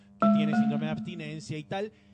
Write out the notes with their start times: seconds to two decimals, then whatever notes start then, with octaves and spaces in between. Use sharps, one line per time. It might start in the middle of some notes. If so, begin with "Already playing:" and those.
0.22 G#3
0.53 A3